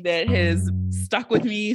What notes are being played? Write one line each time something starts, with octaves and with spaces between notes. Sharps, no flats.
F#2